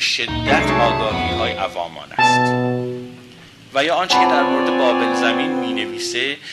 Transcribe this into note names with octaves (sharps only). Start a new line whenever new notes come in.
C#2 A#2 D#4
C2 F#3 G#3 A3 D4 C7
G#4 C#5 E5 A5
G#1
D1 F2 B3 B4 F#5
F3
B2 A5
F3 B3 C4 C#5 D5 F#5 G#5 B5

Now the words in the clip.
شدت آگاهی های عوامان است. و یا آنچه که در مورد بابل زمین می نویسه